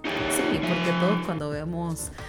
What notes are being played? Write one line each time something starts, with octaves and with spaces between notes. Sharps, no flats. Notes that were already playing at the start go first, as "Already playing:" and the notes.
D#4 G4 C#5 E5 F#5 G5
F3 E5